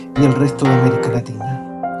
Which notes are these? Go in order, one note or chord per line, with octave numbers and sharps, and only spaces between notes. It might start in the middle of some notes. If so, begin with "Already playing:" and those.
D#1 A#2
F2 D#3 G4 A4 A#4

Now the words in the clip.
y el resto de América Latina.